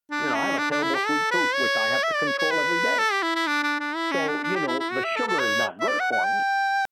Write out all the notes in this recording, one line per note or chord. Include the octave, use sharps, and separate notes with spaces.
D4
C#4
D4
D4
E4
G4
A4
B4
C#5
E5
D5
C#5
C#5
B4
A4
G4
E4
E4
D4
D4
D4
E4
C#4
D4
D4
G4
E4
E4
F#4
E5
A4
A4
C#5
E5
D5
F#5
F#5
G5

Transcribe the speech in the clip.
you know, I have a terrible sweet tooth, which I have to control every day. So, you know, the sugar is not good for me,